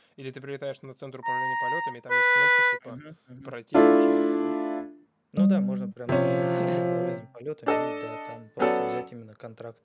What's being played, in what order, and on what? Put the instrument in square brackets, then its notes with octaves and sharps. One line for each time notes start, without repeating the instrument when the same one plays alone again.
[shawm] A#5
B4
[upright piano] A3 D4 E4 F4
[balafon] G3
[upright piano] C3 C#4 [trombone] F3
[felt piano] D4 A4 D#5
F#3 B3 C#4 A4 D5